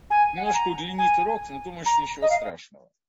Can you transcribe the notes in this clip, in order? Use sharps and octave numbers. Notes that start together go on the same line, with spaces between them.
G#5
F#5
G#5
A#5
G#5
A#5
D#5
F5